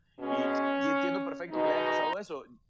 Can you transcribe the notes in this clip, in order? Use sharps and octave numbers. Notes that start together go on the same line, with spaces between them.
B2 G#3 C#4
B2 G#3 D#4